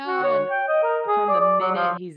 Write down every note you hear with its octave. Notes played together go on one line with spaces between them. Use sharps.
F#4
C#5
G5
D#5
A#4
G#4
D5
D5
F#3
F3